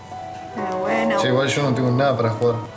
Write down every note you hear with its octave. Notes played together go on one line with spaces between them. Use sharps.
F#5
D#4 F#4 C5 C#5
D#3 C#4 F4
A3
D#4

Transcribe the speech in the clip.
Pero bueno. Sí, igual yo no tengo nada para jugar.